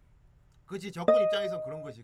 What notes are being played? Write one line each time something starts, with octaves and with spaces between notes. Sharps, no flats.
D#5